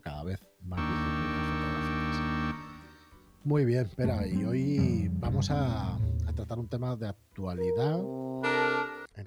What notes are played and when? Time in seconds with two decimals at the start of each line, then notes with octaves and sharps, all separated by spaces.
0.77 D#2 A#3 D4 G5 C#6 E6
4.04 D#1 F#2 A3
4.32 F#3 C4
4.78 F2 C#3 F3 G3
5.25 F#1 C2 G2 D3
5.50 E1 G#2 C4
5.99 D#2 A2
7.58 A#4
7.98 C3
8.43 D4 A4 A#4